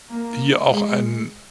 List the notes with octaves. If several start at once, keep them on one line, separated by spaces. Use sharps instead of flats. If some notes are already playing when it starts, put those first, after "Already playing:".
A#3
G#3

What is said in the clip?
hier auch ein,